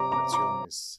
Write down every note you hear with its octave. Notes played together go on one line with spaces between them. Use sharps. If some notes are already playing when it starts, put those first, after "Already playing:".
Already playing: C3 A#5 D6
C3 A#5 D6
A#5 D6